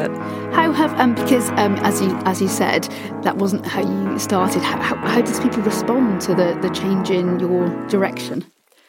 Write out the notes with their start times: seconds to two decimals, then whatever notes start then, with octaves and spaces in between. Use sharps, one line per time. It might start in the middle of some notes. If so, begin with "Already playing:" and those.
Already playing: G#2 E3 G#3 B3
0.20 G#2
0.52 E3 G#3 B3
0.85 G#2
1.17 E3 G#3 B3
1.48 G#2
1.81 E3 G#3 B3
2.13 G#2
2.45 D#3 A3 C#4
2.77 G#2
3.09 D#3 A3 C#4
3.42 G#2
3.73 D#3 A3 C#4
4.06 G#2
4.38 D#3 A3 C#4
4.70 E2
5.03 D#3 F#3 A3
5.34 E2
5.66 D#3 F#3 A3
5.99 E2
6.31 D#3 F#3 A3
6.63 E2
6.96 D#3 F#3 A3
7.27 B2
7.59 A3 C#4 E4
7.92 B2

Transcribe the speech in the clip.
it. How have um, because um, as you as you said that wasn't how you started. How, how, how did people respond to the the change in your direction?